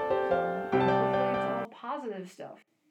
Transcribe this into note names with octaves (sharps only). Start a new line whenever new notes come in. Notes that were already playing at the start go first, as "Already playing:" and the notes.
Already playing: D2 F3 A4 C5 D5
G4 C5
C5 F5
C2 C3 G3 G5
A5
D5 G5
D5 G5
D5 G5